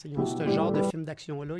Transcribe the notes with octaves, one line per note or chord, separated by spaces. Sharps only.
B2 F#3 E4 G4
A2 E3 G3 G4
A4
G3 G4 B4